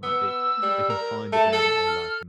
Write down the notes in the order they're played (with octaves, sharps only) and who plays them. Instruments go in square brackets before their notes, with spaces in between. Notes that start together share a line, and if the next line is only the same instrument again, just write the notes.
[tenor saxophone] B3 [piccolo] E6
[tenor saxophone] G3
A#4
[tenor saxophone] A3 [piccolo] A5
[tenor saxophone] A4
[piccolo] F6